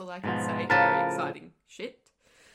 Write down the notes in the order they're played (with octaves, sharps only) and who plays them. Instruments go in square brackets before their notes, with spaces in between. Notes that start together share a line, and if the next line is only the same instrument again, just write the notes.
[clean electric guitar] G#2 B2 F3
[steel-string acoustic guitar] A2 C#3 F3 [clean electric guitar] A#4 B4 A5